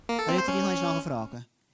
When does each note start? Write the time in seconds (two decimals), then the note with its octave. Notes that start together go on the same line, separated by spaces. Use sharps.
0.09 A#3
0.19 A4
0.29 C4
0.38 C5
0.48 C#4